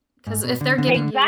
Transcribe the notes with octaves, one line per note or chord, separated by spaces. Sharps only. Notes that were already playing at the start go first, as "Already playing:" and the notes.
G#2
B2
D3
D3
E3
D3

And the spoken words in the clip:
because if they're giving exactly.